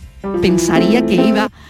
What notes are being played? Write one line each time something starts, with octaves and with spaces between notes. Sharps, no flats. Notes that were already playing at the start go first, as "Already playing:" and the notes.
G3
F3
E3
A3 C4
A3 C4